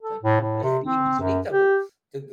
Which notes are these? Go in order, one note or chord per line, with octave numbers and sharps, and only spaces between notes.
A4
A2
A2
C3
C4
F#2
G4